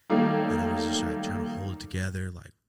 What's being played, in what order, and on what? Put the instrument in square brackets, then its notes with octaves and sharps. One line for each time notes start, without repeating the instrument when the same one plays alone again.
[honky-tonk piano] D#3 F#3 G3 A3 A#3 D#4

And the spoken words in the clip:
And I was just like trying to hold it together, like,